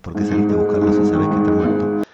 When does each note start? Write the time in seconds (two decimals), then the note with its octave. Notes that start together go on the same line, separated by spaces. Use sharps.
0.15 G#2
0.32 G#2
0.49 G#3
0.66 G#3
0.81 G#2
0.98 G#2
1.15 D#3
1.31 G#2
1.47 G#3
1.64 G#1